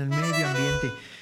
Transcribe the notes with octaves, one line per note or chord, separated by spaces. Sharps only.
E4
D5
E5
F#4
B4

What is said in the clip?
el medio ambiente